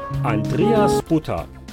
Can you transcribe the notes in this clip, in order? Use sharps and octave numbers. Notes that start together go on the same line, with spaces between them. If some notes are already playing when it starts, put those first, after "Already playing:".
Already playing: C#5
C#3
D#4
G#3
A#3 G#4
C#4 G#4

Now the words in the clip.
Andreas Butter,